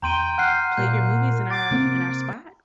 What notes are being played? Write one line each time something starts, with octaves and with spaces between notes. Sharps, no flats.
E2 G5 A#5 C6 D#7
F#5 F6 F#6 C7
A#2 G6
D6 A6
C3 A#3 C4